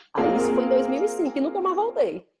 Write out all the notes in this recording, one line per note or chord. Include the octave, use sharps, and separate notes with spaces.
A#3 C4 F4 G#4 A#4